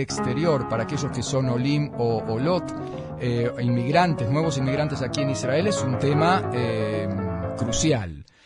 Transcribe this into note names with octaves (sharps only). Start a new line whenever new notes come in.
C#2
G#3
C#2
C#2
C#2
F#3
E2
F#1
F#1
C3 A3
F#1
A3
F#1
F#1 A3
E2
A3
E2
A3
F#1 C4
D#4
C3
D#4
F#1 F#4
D#2 C5
D#2
C#3
D#5
C#3 C#5
F#3
C5
F#3
D#2 C#5
F#3
C#5
C#3
D#2 C#5
D#2
D#5
D#2
A1
E3
D#5
G#2
E3 D#5
A1
C#5
G#2
A1 C5
G#2 F#4
G#4
A1
A1 F#4
A4
A1 C#5
C5
G#2 C#5
E3 C#5
A1
A4
A2
A1 C5
A1
C#5
A1